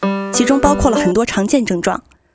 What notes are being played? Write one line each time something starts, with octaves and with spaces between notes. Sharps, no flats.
G3
B3
G3
D4